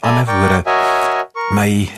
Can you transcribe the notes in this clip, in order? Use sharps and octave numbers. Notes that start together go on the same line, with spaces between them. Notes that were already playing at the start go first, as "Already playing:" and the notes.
A4 D5 E5 G#5 A#5 B5
A#4 D5 G5 C#6
F#4 A#4 C#5 D#5 E5 G#5
A#4 C#6